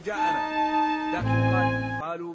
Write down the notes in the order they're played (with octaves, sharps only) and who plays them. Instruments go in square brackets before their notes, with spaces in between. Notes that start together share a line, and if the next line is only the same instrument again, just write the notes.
[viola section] D#4 A5
[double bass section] A1 [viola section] C4 G#5